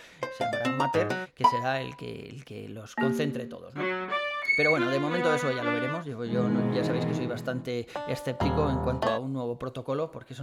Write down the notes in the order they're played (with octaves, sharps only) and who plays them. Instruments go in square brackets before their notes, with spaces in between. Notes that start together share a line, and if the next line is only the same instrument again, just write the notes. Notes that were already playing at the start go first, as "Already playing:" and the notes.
[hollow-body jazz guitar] C5
F5
D5
C4
A#5
G#2
F#3
[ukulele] B5
[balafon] A#3 G4
[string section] F#3
D5
C#7
F4
B3
D4
[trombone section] F2 G#2 D#3 [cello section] B2 E3 G#3
[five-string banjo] D4
[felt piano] D#1 [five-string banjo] A#3 G#4
[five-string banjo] A3 C#5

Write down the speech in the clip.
se llamará Matter, que será el que, el que los concentre todos, ¿no? Pero bueno, de momento eso ya lo veremos. Yo, ya sabéis que soy bastante escéptico en cuanto a un nuevo protocolo, porque eso